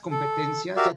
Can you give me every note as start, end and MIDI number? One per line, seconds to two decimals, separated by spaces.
0.11 0.61 69
0.77 0.87 66
0.77 0.87 67
0.77 0.87 70
0.77 0.87 74
0.77 0.87 76
0.77 0.87 77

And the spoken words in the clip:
competencias, ya